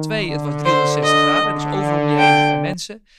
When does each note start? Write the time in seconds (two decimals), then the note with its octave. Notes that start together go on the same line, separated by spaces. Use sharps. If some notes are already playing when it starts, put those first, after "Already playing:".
Already playing: D#3
0.28 D3
0.65 C5
1.04 D#5
1.42 D3
2.19 G5